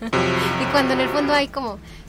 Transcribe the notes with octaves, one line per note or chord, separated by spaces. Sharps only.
F2 C3 F3 F#3